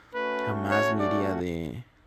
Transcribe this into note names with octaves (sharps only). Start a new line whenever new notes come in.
A3 C#4 F#4 B4
C#5
D5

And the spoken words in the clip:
Jamás me iría de,